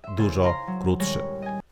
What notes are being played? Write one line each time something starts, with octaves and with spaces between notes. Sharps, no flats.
E5 C6
C#3 E4 G#4 A4 C5 F5
F5 A#5 C6 A#6
F#3
D#1 G3 G#3 C#5 A#6
D#5 G#5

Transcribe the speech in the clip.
dużo krótszy.